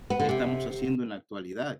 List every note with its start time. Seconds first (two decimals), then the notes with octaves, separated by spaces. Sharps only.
0.10 B3
0.20 D3
0.29 C3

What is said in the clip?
¿Qué estamos haciendo en la actualidad?